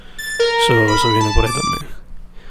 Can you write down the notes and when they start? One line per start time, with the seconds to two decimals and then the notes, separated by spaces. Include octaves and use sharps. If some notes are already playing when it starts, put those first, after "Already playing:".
0.18 A6
0.39 A#4
0.88 B5
1.20 A5
1.46 D6